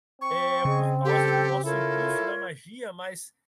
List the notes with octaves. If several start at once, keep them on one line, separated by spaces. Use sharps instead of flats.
C4 C#6
C#3 G#4 D#5
G4 A4 G6
E4 F4 A4 A#4 C#5